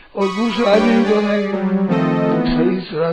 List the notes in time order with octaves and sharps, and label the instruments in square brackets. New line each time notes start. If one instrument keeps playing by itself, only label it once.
[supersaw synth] B5 C#6 D#6
G3 D4 G4 B4 C#5 G5
G#4 D5
F#3 G3
D#3 F3 A3 C4 A4 D#5
E3 B3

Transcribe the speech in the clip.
और दूसरे आदमी भी कर देंगे। सही चला